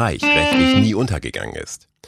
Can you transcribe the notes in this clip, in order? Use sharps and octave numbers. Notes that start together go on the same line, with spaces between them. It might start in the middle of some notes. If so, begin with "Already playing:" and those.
D4
C4